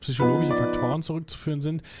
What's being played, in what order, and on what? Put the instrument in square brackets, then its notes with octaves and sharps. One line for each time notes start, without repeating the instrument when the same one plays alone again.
[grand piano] F3 B3 D#4 [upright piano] B4
[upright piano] D5